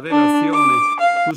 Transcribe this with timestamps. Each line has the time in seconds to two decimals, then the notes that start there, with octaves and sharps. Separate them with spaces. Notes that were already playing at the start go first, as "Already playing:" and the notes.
0.11 D4
0.53 D6
1.00 F5